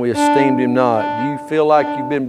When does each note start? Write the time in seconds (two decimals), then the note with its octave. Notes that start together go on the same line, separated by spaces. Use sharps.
0.15 D4
0.95 D4
1.77 D4